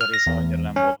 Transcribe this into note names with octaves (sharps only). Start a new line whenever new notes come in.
F6
A#6
E2
C#4